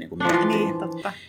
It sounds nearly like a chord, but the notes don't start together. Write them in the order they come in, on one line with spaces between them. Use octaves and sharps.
D4 F3 E3 F4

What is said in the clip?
niin kuin miettiä. Niin, totta.